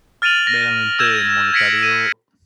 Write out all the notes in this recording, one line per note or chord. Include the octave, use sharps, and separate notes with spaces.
F6 A6 D7 D#7 F7 F#7
A#6
E6 G6 G#6 E7
G#6 A#6 B6 C#7 D7 F#7
D#7